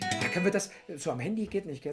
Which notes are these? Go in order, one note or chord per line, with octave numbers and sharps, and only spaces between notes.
F#4
E4
B4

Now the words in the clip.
Ah, können wir das. So am Handy geht nicht, gell?